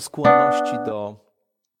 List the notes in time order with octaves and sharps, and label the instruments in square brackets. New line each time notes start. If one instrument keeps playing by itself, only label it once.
[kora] B3 D4